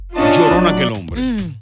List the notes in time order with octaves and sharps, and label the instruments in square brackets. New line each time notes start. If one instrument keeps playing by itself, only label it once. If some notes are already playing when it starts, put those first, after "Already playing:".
[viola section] C#4 D4 F4 D#5 A5
F#3 D5